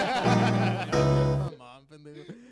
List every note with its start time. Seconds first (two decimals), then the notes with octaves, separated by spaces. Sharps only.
0.24 A#1 G3 D#4 G4
0.93 C#2 B3 D#4 E4 A#5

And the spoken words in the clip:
no seas mamón, pendejo.